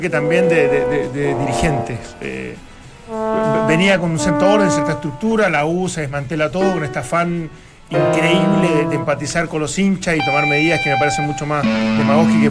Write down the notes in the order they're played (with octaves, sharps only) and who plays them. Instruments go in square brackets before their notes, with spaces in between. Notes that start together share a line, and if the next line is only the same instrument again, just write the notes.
[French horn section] D2 G#2 B3 B4
F2 A#2
[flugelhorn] A3
D4
[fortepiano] F#4
[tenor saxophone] D#3 [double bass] E3 E4 [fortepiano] F4 C5 D#5
[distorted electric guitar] G5
A3 C#5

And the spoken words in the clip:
que también de, de- de- de dirigentes. Eh, venía con un cierto orden, cierta estructura, la U se desmantela todo con este afán increíble de, empatizar con los hinchas y tomar medidas que me parecen mucho más demagógicas y